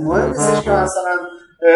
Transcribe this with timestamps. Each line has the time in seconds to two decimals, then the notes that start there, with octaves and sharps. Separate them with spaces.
0.09 D2
0.37 D3 G#3
0.64 D2